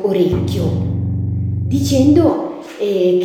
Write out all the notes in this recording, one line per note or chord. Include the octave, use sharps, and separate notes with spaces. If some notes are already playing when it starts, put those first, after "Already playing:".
F#2 A#2 E3 C#4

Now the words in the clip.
orecchio, dicendo eh,